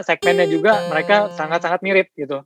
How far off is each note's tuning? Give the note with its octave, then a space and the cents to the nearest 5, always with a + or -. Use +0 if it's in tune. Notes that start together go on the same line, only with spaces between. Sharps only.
G4 +25
F3 -10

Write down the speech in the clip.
segmennya juga mereka sangat-sangat mirip gitu.